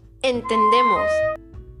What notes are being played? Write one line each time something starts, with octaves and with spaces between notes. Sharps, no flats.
C6
D#5